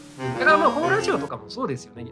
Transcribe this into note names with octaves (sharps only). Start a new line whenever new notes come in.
C3
A#2
G3
A#3
C3
F2
C#3